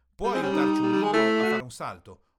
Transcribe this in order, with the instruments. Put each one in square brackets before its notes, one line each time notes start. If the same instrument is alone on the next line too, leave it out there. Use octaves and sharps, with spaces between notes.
[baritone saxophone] G3
[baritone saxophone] G#3 [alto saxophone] C4
[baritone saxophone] G3 [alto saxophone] C#4
[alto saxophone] D#4
[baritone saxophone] G3
G3
G#3
[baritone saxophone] A3 [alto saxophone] E4
[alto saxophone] F#4